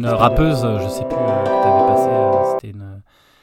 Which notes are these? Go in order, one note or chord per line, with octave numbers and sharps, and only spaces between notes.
G3 E5
C3
E3
C3
G3
C3
E3
C3
G3 G5
C3
E3
C3
G3
C3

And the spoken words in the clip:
Une avec rappeuse, euh, je sais plus, euh, que tu avais passé, euh, c'était une,